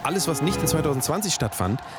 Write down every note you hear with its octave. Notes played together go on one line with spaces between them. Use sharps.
C#4 G#4
C#2 A#2 F3 G3 B3 B4